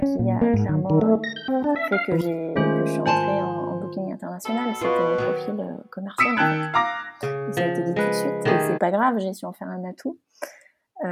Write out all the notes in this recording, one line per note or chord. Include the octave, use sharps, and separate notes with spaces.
C#4
A#2
A#3
G#2
D#3
D#3
A3
A#6
G6
C4
D4
E5
F5
E3
D#3 G#3 A3 C#4 F4 C5
G#2 C5 G#5 A5 C6
B2 A4
B2 F4 B4
D#3 F#3 B3
D#6 E6 B6 C#7 D7 E7
D#3 G5 A5 F#6 G#6
F5 A#5 D6 A#6
C#3
F3
G#3 B4
D#3 A3 G4 G#4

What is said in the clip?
qui a clairement euh, fait que, que je suis entrée en, booking international. C'était mon profil commercial en fait. Et ça a été dit tout de suite. Et c'est pas grave, j'ai su en faire un atout.